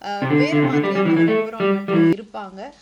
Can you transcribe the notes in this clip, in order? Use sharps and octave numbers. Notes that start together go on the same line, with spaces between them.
C3
D3
D3
C3
D3
G3
G3
E3
E3
A3
G3
G3
E3